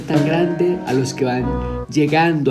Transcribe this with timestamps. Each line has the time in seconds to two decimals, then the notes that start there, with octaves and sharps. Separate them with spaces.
0.13 D3 F#3 D#4
1.39 B1 B3